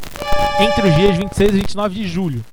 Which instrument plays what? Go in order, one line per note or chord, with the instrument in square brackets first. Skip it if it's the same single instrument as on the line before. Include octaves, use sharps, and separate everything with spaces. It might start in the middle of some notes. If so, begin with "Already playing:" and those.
[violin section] D5 G#5